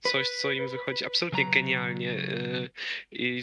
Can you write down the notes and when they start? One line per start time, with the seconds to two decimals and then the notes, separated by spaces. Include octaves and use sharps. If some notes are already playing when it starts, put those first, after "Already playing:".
0.05 B4
1.32 C#3 F#3 A#5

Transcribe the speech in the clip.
coś, co im wychodzi absolutnie genialnie. I